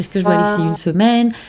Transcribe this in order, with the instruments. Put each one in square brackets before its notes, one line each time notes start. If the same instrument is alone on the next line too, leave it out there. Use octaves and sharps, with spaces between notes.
[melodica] G#3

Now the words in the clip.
Est-ce que je dois laisser une semaine,